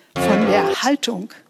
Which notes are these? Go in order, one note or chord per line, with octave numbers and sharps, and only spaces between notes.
F2
G2